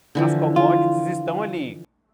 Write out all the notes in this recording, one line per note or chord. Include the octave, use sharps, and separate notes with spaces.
D3 E3 F3
F4